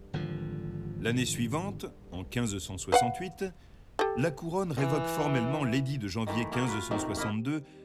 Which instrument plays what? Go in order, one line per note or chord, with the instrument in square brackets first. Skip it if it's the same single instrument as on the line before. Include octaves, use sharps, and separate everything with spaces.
[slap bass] G#1 D3 F3
[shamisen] B4 F5 F#5
G4 A4
[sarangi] E3
[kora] D#3 E3 A3
A3 A#3 F#4 G#4
F4 B4
G#2 C3 D#3 A3
A#3 E4 A#4 D#5